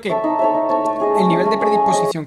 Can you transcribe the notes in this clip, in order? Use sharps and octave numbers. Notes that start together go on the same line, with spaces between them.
A4 C#5 E5
D#4
A4 C#5 E5
D#4
A4 C#5 E5
A3
C#4 G#4 D#5
A3
C#4 G#4 D#5
A3
C#4 G#4 D#5
A3
C#4 G#4 D#5